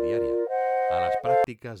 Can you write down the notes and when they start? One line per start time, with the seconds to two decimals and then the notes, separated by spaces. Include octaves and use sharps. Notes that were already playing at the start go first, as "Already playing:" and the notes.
Already playing: F4 A#4 D5
0.46 C5 D#5 F#5
1.21 A4 C5 F5